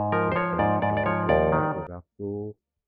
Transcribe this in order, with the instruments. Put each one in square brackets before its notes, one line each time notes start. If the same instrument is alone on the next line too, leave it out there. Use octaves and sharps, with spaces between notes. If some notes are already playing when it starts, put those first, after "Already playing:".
Already playing: [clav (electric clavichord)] G#2
F3 A#4
C5
F3 C#5
G#2 D5
G#2 D5
D5
F3 C#5
D#2 D5
D#3